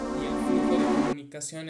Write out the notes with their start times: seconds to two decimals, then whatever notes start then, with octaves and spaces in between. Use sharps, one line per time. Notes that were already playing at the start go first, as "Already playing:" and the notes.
Already playing: A3 A#3 C4 D4 F#4
0.78 B3 C#4